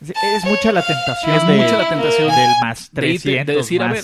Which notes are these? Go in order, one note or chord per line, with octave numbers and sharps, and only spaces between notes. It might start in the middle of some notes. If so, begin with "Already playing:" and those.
A5
C#5
F5
E4
E4
A#3
G#5